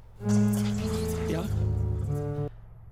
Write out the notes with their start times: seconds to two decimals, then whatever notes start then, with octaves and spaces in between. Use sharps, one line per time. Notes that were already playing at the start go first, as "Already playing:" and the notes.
0.18 A2 G#3
0.74 E2 A3
1.46 G#1 D2
2.07 D3